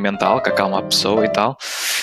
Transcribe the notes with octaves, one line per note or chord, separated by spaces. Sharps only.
F5
E5
D#5
F#2 C5 D5
D#3 G3
F#2
D5 E5
G3